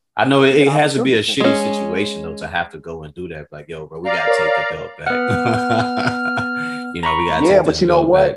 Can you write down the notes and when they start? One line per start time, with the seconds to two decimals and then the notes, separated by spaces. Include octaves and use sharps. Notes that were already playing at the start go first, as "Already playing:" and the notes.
1.40 G#3 C#4
4.06 D5 F5 A#5
4.27 A#4 C#5
5.06 B3 F#5 F6
7.03 A#5 B5 C#6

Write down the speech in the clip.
I know it, it has to be a shitty situation though to have to go and do that. Like, yo, bro, we gotta take the belt back. you know, we got to yeah, but you know what?